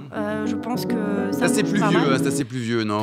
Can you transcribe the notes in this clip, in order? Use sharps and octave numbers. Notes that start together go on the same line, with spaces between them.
G2
G2
B3
G2
F#3
B3
G2
B3
C#3
B3
E3
C#3
E3
B3
C#3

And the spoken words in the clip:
Euh, je pense que ça Ça c'est plus vieux, hein, c'est assez plus vieux, non